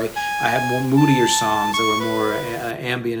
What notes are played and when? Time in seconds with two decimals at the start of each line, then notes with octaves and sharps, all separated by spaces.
0.16 G#5
0.97 A5
1.73 C#6
2.00 B4